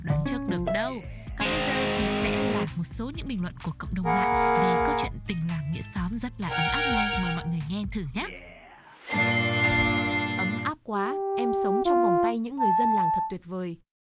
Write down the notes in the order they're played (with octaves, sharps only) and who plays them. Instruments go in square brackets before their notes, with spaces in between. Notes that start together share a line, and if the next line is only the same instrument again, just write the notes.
[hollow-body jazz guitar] D3
C#4
F3
E5
[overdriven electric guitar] G#3 C4
[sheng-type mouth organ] A#3 G#4 A#4 [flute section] F#5 B5
[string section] A#4 F#5 G5 F6 G#6
G2 A#2 D4 C7
[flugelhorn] G4
F4
A5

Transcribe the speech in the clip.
đoán trước được đâu. Còn bây giờ thì sẽ là một số những bình luận của cộng đồng mạng về câu chuyện tình làng nghĩa xóm rất là ấm áp này. Mời mọi người nghe thử nhé. Ấm áp quá, em sống trong vòng tay những người dân làng thật tuyệt vời.